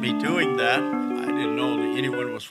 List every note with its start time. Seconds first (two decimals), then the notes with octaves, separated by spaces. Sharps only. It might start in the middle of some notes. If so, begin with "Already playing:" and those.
Already playing: A3
0.08 D4
0.26 B3
0.42 G4
0.60 C5
0.76 D4
0.93 B3
1.10 F#4
1.27 D4
1.44 A4
1.62 D4
1.78 F#4
1.95 D4
2.13 B4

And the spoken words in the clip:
me doing that. I didn't know that anyone was